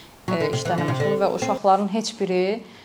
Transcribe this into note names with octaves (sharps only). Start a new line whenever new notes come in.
F#3
D3
C3
E3
D3
C3
D3
C4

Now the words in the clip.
işlərlə məşğul və uşaqların heç biri